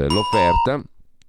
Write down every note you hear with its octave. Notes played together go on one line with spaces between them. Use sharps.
B5
A#5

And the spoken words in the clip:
L'offerta,